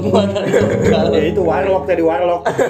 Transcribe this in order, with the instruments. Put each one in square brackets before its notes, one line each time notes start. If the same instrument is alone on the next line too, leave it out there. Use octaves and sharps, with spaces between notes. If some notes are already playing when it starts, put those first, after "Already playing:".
Already playing: [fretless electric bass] G2 [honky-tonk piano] C#5
[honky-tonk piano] G3
[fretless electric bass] G#2 [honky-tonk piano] C#4
[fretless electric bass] A#2
E2 G#2
[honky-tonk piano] G#4